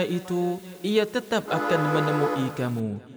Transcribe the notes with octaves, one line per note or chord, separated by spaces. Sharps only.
D4 F4 G#4 A4 B4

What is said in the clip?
itu Ia tetap akan menemui kamu